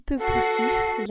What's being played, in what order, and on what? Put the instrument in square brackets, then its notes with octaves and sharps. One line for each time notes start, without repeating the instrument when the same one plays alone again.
[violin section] F#4 C7 [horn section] A4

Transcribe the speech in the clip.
peu poussif. Il